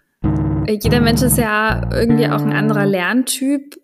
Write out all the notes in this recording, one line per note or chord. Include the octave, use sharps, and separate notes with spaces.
C#2 G#2 D#3
C#2 A2 D#3 G#3
A#1
D3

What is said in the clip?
Jeder Mensch ist ja irgendwie auch ein anderer Lerntyp.